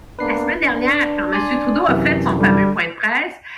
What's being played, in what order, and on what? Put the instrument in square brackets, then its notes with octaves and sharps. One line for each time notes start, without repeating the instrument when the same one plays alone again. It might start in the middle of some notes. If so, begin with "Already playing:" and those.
[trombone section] A#3 B3 D4 [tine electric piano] B4 C7
[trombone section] D4
[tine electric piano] D5 G#5 C6
F#2 C3 E3
[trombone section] D3 [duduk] G3